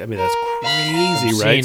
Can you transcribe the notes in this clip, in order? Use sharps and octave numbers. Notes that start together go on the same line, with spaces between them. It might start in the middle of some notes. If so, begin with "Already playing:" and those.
A#4
F5 B5
F5 A#5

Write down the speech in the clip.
I mean that's crazy, right?